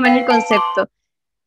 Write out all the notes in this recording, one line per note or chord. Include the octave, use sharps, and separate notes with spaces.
B4 F5 G5
A5
D6
C6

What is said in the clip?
menos el concepto.